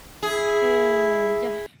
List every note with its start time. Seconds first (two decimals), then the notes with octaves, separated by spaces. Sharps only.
0.23 E4 G#4